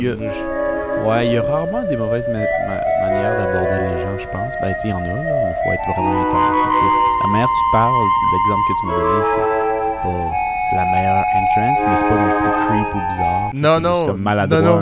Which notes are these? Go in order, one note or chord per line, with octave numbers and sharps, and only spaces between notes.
C#4 E4 G#4 D5
C#5
D#5
D5
D#5
D5
C#5
D5
D5 E5
F#5
D#5 F5
E5 F#5
F#4 B4 D#5 F5
C#5 D#5
C#5 D#5
D5 E5
D#5 F5
D5 E5
D#5 F5
E5 F#5
G5 A5
D#4 F#4 B4 G#5 A#5
A5 B5
A#5 C6
B5 C#6
A#5 C6
A#5 C6
E4 A4 C#5 B5 C#6
C6 D6
G#5 A#5
G5 A5
F#5 G#5
D#4 G#4 C5
G5 A5
G#5 A#5
G5 A5
F#5 G#5